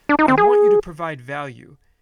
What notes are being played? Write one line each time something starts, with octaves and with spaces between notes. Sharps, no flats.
D4
D#4
C4
G#4